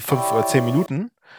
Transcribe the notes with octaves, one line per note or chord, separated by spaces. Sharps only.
E4 G4 C#5 D5